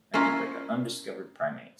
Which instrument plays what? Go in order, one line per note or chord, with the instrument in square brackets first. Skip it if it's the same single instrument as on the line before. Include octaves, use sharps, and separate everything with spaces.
[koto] A#3 C#4 E4 F4 A#4